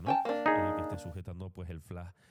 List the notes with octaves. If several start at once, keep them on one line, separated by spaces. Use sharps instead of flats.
C#4 G5 A5
A#3 D4
D#4 G#4